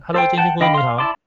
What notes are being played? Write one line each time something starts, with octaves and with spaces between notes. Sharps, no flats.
A4 C5 G5
F#5 G5 A5
D3 D#5 F5 G5 B5
F5 C6
E4 D5 A5 C6 D6